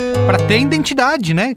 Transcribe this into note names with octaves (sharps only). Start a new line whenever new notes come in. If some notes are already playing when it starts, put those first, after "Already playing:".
Already playing: B3 B4
G#2
D#3